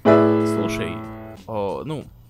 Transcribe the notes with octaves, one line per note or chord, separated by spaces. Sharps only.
A2 E4 G#4 B4 D5 E5